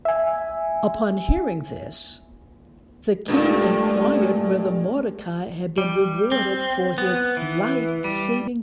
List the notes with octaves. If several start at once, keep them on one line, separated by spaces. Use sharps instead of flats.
E5 G#5
G2 A#2 G#3 A3
G3
C4
B3
E3
G3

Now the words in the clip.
Upon hearing this, the king inquired whether Mordecai had been rewarded for his life saving